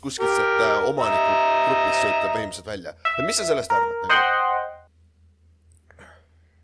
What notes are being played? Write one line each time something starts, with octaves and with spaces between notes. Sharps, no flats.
G4 A#4
D#5 E5 A#5
E5
A#4
C5 D#5 F#5 G5 C6